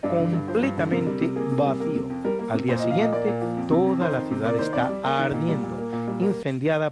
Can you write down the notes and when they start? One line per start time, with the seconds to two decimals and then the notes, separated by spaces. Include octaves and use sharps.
0.03 G2 D4
0.19 D3
0.33 G2
0.48 F3 C5
0.63 G2
0.77 D3
0.92 C3 A#4
1.07 G3
1.21 C3
1.36 A#3 G#4
1.51 C3
1.66 G3
1.80 A#3 A#4
1.95 C3
2.10 F2
2.24 G3 A#4
2.39 A#3
2.54 C3
2.68 A#2 C5
2.79 F3 D#5
2.90 F5
2.98 A#2 D#5
3.13 A#3 D5
3.27 A#2
3.42 F3
3.57 F2
3.71 C3
3.86 F2
4.01 D#3 C5
4.16 F2
4.31 C3
4.45 A#3 D5
4.59 D#3 C5
4.73 F2 D5
4.89 G3
5.04 A#3
5.19 D#3
5.33 A#2
5.48 G3
5.63 A#2
5.78 A#3
5.92 A#2
6.07 G3
6.22 A#3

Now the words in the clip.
completamente vacío. Al día siguiente, toda la ciudad está ardiendo, incendiada